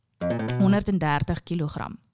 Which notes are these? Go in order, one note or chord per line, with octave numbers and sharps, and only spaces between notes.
F2
A#2
A2
B2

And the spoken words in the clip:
130 kg.